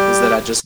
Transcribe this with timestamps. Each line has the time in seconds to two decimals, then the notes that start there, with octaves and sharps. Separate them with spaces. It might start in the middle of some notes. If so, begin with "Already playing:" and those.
Already playing: G3 G4 G5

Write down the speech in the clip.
is that I just